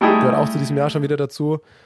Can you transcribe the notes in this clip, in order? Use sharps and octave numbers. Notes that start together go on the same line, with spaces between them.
G3 A3 D#4 E4 G4 G#4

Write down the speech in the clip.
gehört auch zu diesem Jahr schon wieder dazu,